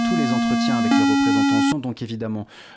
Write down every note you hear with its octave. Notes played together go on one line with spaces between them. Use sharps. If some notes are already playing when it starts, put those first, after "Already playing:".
Already playing: A#3
C#4